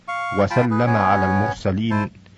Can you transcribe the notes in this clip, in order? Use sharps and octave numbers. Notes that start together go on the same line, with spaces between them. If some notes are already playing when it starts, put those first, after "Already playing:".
F5 C#6
F4 G5 A5 B5
G#4 B4
B3 C#4 C#5
E4 C5 A5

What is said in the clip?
وسلم على المرسلين